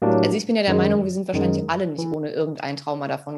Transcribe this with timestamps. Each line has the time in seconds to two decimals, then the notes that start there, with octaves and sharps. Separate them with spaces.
0.02 A2 F#3 A#3 D4 G4
0.68 F#2 D#3 G#3
1.33 F#2 D#3 G#3
1.98 E3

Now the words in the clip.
Also ich bin ja der Meinung, wir sind wahrscheinlich alle nicht ohne irgendein Trauma davon